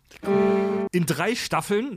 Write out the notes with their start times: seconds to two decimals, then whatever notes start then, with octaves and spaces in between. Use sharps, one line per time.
0.24 G3 A3